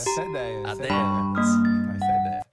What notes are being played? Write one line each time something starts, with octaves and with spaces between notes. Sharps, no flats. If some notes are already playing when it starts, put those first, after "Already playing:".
G4 A#5
G2 B5 C#6
A#3 D#6 F6
A6
F#5